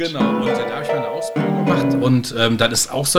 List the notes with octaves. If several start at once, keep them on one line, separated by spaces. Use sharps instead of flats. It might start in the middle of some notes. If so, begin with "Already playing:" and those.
G#2 G#3 A3 C4 F4 B4
A#4 B4 D5 D#5 F5 F#5
A#4 D5 E5
D3 D#3 G3 A#3
F2 C3 C#4 D4 A#4 B4